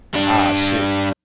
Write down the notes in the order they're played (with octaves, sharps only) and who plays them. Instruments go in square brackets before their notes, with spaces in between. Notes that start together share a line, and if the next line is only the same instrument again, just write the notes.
[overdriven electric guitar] G3 D4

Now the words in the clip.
Ah, shit.